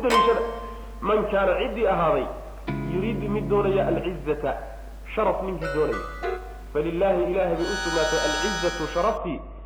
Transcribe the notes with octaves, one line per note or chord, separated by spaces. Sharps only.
A3 A#3 B5 C6
C#3 G#3 E4 F4
B4 C#5 E6 F#6
D6 D#6 F#6 B6
F#4 G4 A4 A#4 F5 F#5
G5 A#5 D#6 E6 F#6 G#6